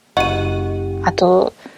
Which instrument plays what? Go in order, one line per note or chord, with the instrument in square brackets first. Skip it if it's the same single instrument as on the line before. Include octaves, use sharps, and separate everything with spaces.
[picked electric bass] F#1 [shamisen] F#4 [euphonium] G4 [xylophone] D#5 D#7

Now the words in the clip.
あと、